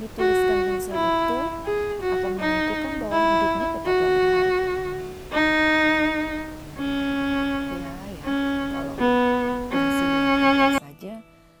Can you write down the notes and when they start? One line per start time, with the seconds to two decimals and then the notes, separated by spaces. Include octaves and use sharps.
0.19 F#4
0.92 E4
1.65 G#4
2.02 F#4
2.39 D#4
3.12 E4
3.86 F#4
5.32 D#4
6.78 C#4
8.25 C#4
8.99 B3
9.72 C#4